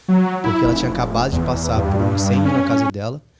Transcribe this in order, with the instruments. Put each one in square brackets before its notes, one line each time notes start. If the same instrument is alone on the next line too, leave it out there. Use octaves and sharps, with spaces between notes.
[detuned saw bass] F#3
E4
F1
E2
G2
G2
C#4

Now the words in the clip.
Porque ela tinha acabado de passar por um incêndio na casa dela,